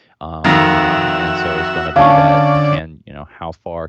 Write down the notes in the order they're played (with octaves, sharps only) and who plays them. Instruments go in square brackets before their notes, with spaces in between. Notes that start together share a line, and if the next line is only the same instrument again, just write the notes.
[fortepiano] F2 D#3 [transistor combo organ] F#4 E5
[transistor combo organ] D3 D5 [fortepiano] C#4 [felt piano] F5 A5 C#6